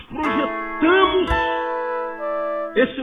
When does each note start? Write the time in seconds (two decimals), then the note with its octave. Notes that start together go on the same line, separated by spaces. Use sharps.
0.23 A3 E4 G#4
0.79 D#4
1.27 E4 B4 A5
2.21 D5